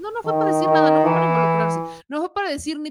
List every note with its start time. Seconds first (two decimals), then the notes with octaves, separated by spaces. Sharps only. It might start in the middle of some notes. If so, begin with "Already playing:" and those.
0.25 D#3
0.64 D#3
1.04 E3